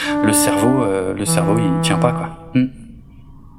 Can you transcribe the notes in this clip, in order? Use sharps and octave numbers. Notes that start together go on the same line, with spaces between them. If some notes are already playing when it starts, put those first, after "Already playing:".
D4
E3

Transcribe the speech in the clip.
le cerveau, euh, le cerveau, il tient pas quoi. Hmm.